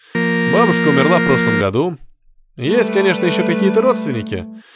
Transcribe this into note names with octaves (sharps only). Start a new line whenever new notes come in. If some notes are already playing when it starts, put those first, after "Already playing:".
F3 A#3 A#4
G3 A3 B4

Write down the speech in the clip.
Бабушка умерла в прошлом году. Есть, конечно, еще какие-то родственники,